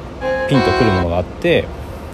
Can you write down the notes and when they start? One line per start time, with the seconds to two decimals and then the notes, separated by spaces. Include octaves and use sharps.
0.21 C4 G#5
0.54 E4 F#4 C5 G5